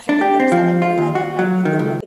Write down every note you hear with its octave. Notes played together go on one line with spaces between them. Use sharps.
D4
G4
C4
F3
F4
D#2
F#4
F#3
D#3
C#2